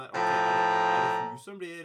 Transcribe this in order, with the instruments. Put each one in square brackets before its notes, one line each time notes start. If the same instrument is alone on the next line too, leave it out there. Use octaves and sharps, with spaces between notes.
[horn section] A2 F3 G5 A5 A#5